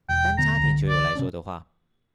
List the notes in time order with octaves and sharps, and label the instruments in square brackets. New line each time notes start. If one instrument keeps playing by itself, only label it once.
[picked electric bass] E1 [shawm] G5
[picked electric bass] D#1 D3 B3 [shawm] A#5
[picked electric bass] C2 D3
[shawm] D5
[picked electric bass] C3 C#4 D4